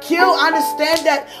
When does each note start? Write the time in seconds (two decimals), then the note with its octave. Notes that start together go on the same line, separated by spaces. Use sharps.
0.19 D4 G4 B4 B5
0.53 A5